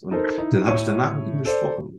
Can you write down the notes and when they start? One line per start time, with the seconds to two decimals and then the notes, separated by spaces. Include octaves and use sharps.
0.11 D#4 A4 A#4 C5
0.38 D#4 E4
0.66 A2 C#5 D#7
1.45 A4 C5 D5